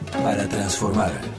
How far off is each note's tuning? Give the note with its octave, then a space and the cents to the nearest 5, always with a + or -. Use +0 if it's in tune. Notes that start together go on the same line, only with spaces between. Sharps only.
C#4 -20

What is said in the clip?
Para transformar